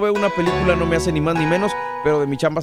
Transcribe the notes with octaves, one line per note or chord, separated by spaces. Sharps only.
E4 B4
D2 E4 F#4 C#5 A5
B3 A#4 B4 G#5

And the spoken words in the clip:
veo una película no me hace ni más ni menos, pero de mi chamba